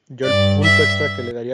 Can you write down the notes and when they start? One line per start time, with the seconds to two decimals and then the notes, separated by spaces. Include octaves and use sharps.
0.24 G2 D5
0.63 E5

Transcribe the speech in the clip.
Yo el punto extra que le daría